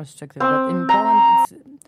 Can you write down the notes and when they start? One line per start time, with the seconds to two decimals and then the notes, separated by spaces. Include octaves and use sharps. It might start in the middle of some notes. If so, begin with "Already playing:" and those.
0.40 C4
0.89 A#5